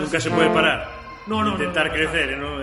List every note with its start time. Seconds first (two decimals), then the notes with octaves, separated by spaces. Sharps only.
0.29 F3 A3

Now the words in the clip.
Nunca se puede parar. No, no, Intentar no, no, crecer está- ¿no?